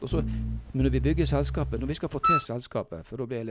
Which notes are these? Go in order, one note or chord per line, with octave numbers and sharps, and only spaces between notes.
A#1 A3
C2
E6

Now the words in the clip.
Også, men når vi bygger selskapet, når vi skal få til selskapet, for da blir jeg